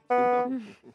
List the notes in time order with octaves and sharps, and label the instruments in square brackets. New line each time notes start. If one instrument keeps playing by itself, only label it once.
[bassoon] B3